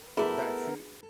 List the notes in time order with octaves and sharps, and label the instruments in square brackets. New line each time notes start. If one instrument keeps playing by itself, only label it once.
[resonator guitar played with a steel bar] A3 E4 [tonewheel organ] B3 A#4 [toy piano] F#4 G#4